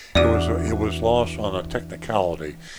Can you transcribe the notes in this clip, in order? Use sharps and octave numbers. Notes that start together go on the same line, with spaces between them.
E2 E3 D4 F#4 D5 D#7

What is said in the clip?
It was uh, it was lost on a technicality,